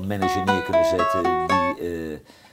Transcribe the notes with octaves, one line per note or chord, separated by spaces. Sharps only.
F#4
B4 F#5 B5
E4
C#5 E5
F#4
C#5 A5 C#6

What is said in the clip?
manager neer kunnen zetten die eh,